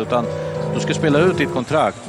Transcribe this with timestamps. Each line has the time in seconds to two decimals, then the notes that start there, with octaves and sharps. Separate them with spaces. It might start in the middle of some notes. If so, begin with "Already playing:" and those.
Already playing: F#2 D#3 F#3 D5
0.08 C#5
0.23 B4
0.39 C5
0.55 G#2 D#3 F#3 B4
1.17 F#2 C#3 F3